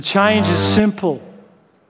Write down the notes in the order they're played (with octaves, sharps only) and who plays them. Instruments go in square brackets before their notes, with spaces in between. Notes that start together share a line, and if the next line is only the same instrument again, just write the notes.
[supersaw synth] G2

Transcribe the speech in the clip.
change is simple.